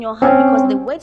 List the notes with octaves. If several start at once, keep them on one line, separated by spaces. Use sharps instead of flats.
C4 C#4